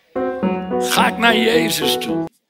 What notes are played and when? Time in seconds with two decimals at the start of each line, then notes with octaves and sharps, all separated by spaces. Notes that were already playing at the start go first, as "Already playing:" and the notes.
0.15 C4 F#4
0.43 F#3
0.71 B3 F#4
0.98 F#3
1.26 B3 F#4
1.53 E3
1.81 B3 F#4 A4
2.08 E3